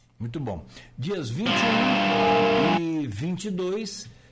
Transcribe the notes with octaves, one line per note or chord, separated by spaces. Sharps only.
G2 F3
A#4 E5 G#5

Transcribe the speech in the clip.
Muito bom. Dias 21 e 22,